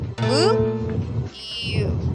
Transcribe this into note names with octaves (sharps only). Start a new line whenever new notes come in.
A#2 A3